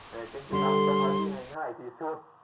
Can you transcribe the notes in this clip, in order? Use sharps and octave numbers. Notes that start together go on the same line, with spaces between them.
D3 G3 C#4 C6